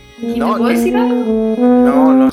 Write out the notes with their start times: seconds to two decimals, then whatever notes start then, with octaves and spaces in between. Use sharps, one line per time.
0.21 A#3
0.56 A#3
0.89 B3
1.24 A3
1.58 B3
1.93 C4